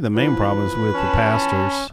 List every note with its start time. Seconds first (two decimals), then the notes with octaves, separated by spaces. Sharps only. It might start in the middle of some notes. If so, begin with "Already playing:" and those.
0.15 E3 F3 B3 B4
0.95 C#4 A5 B5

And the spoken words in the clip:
the main problem is with the pastors